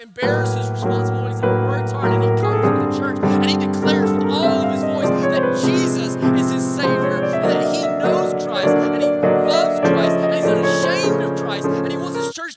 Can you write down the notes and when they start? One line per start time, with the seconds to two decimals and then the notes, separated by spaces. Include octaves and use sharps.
0.22 A2 F#3 A#3 B4
0.82 A2 F#3 A#3
1.42 A2 F#3 A#3 B4
1.72 A#4
2.02 A2 F#3 A#3 A#4
2.23 A#4
2.43 G#4
2.53 A4
2.63 G2 D3 G3 C4 G#4
3.23 G2 D3 G3 C4
3.82 G2 D3 G3 C4 A#4
4.02 A4
4.18 A4
4.23 A#4
4.43 G2 D3 G3 C4 E5
4.62 F5
4.83 D#5
5.03 C3 F3 G#3 C4 D5
5.23 C#5
5.37 C5
5.43 B4
5.63 C3 F3 G#3 C4
6.22 C3 F3 G#3 C4
6.83 C3 F3 G#3 C4 C5
7.02 C#5
7.16 C#5
7.23 D5
7.33 E5
7.43 D3 F#3 A#3 D4 D#5
7.54 D#5
7.63 E5
7.83 E5
8.03 D3 F#3 A#3 D4 D#5
8.54 C#5
8.63 D3 F#3 A#3 D4 D5
8.83 D5
9.03 D5
9.23 D3 F#3 A#3 D4 D#5
9.45 D#5
9.53 E5
9.83 C#3 F3 A3 C#4 D5
9.96 E5
10.03 D#5
10.23 D#5
10.43 C#3 F3 A3 C#4 D5
10.63 C#5
10.83 C5
11.03 C#3 F3 A3 C#4
11.63 C#3 F3 A3 C#4
12.14 A#4